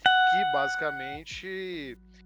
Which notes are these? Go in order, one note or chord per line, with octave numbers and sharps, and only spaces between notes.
F#5